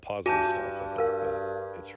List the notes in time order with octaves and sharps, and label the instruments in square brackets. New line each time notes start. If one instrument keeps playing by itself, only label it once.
[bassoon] G2 [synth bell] F#4 [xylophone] G#5 A5 G6
[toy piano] A#4 F5